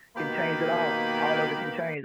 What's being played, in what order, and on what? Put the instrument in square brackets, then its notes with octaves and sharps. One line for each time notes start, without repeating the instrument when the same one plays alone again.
[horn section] B2 D#3 A#3 G4 B4 B5